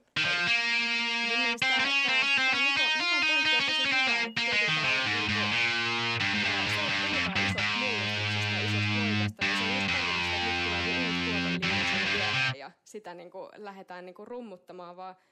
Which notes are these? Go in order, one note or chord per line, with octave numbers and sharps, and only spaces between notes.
D#3
F3
A#3
C4
C4
C#4
C4
C#4
C4
C#4
D#4
F4
D#4
D#4
C#4
D#4
C#4
C4
A#3
A#3
G#3
D#3
C3
G#2
G#2
A#2
G2
G#2
G2
G#2
G2
F2
G2
G#2
G2
F2
F2
G2
F2
G2
G2
G#2
C3